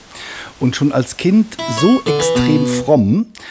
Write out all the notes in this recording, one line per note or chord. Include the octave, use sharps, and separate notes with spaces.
E4
C#5
D3
E3
B2